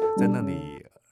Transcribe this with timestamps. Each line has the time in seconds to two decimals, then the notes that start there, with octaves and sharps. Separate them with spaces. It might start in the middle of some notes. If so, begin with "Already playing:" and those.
Already playing: A4
0.16 G3 D4
0.40 C#3